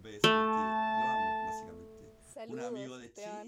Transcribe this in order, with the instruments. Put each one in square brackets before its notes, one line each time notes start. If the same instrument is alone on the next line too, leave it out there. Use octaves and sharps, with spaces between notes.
[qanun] A3 [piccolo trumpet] A5